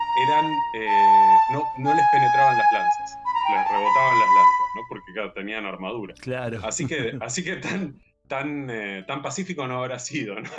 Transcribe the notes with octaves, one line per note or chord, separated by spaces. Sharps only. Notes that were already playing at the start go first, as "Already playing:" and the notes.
Already playing: A#5
A5
G#5
B5
A#5
G5
G#5
A5
A#5
B5